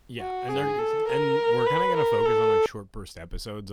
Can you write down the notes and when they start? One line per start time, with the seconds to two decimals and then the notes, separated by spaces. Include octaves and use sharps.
0.20 F#4
0.49 G#4
0.79 A4
1.08 A#4
1.67 B4
1.96 A#4
2.25 A4